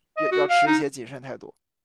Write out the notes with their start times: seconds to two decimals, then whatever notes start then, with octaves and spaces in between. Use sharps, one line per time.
0.17 D#5
0.32 F#4
0.49 F5
0.66 D#4